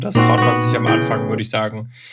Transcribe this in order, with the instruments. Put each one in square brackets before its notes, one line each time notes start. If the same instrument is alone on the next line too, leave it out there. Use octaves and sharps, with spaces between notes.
[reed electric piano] A#2 D#4 [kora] A#3 C4 F#4
[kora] B3 F#4
C#3 E3 G5